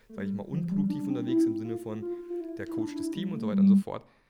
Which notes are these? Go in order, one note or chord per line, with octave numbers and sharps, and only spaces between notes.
A3
G3
F3
G3
D4
C4
E4
F4
F4
F4
E4
E4
D4
E4
G3
A3
G3